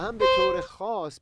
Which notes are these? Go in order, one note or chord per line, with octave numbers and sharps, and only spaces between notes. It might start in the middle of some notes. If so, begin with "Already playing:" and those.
C5